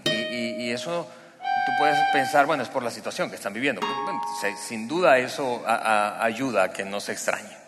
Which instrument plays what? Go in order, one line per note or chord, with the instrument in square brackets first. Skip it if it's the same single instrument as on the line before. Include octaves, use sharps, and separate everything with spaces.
[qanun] D#5
[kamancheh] F#5 G5
[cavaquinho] G#4 A#5 C#6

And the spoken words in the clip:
Y, eso tú puedes pensar, bueno, es por la situación que están viviendo. sin duda eso ayuda a que no se extrañe.